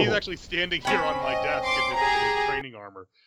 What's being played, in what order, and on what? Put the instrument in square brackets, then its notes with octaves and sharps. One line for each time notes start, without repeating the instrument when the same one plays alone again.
[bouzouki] C4 C#4 G5 [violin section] B5
[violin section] D#5
C6 D6
G4 G#4 A#5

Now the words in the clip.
he's actually standing here on my desk in his in his training armor,